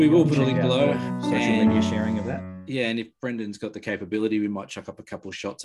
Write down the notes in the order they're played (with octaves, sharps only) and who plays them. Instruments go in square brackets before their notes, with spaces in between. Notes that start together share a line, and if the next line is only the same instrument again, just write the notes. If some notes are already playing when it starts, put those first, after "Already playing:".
Already playing: [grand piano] B2
[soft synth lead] E3
D3
[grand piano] B2
[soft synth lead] E3
[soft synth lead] F#3 [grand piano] B3
[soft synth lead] F#3
[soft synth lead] F#3 [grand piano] D4
[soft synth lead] A3
[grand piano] F#2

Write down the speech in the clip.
We will put a link below. Social and, media sharing of that. Yeah, and if Brendan's got the capability, we might chuck up a couple of shots